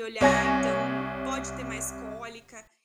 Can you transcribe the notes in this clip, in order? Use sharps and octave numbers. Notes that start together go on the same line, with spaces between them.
C2 C#5 G#5 A#6